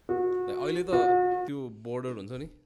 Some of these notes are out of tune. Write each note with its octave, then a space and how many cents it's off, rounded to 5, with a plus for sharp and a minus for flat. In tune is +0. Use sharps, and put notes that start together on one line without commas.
F#4 -25
F#4 -40